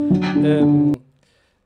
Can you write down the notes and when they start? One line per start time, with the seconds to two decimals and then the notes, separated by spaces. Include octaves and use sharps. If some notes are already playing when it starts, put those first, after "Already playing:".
Already playing: D4
0.10 F#3
0.35 D3
0.60 D3